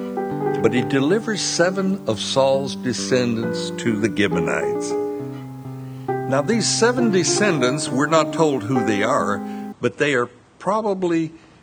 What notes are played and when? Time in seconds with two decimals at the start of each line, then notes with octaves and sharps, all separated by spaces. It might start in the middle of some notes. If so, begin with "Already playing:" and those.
Already playing: G3 B3
0.17 G4
0.31 D3
0.40 G#4
0.46 G4
0.77 D3 G4
1.21 D3
1.65 G3
2.10 G2
2.54 G3
2.98 G2
3.43 F3 B4
3.86 D4
4.31 F3 G#4
4.62 G#4
4.75 D4
4.90 G#4
5.20 C3
5.65 C3
6.08 C3 G4
6.53 C3
6.97 D3 F4
7.27 F4
7.36 G4
7.42 D3 F4
7.57 D#4
7.87 D3 D4
8.16 D#4
8.31 D4
8.75 C4 G4
9.20 G#3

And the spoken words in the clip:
But he delivers seven of Saul's descendants to the Gibeonites. Now, these seven descendants, we're not told who they are, but they are probably